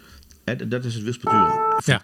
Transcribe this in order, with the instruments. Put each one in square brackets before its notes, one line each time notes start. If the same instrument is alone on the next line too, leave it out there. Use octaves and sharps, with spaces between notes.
[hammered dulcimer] A4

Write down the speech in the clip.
D- dat is het wispelturen. Ja.